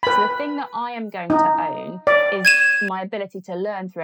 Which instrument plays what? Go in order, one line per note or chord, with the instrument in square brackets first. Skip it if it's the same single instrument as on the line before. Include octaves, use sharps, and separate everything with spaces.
[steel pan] B4 B5
D#4
D5
[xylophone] G#6 D#7 E7